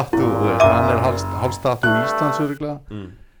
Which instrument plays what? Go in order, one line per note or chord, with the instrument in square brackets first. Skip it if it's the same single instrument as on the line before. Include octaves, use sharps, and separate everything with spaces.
[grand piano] G#1 [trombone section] G2 A#2 [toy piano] E4
[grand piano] F#1 D#7 [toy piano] E5 D6
[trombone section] G2 A3 [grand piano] F#6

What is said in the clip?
veist, hann er hálstatú Íslands öruglega mm.